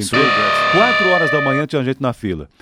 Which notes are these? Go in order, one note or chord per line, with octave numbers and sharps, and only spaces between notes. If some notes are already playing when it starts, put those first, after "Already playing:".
D5 D#5